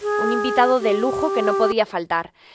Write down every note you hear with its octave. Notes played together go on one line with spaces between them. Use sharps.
G#4
G4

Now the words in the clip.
un invitado de lujo que no podía faltar.